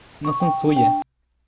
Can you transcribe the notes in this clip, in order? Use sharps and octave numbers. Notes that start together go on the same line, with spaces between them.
C#6
G5
D4
G5